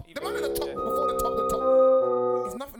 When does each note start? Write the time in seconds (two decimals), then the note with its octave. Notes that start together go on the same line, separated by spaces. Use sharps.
0.21 C#2
0.76 C2 D#6
1.60 C4
2.01 B2